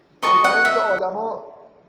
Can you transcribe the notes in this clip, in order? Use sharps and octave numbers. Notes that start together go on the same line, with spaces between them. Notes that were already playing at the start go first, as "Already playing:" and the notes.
F#4 A4 D#5 C#6
F#5
E5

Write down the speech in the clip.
معتقده که آدما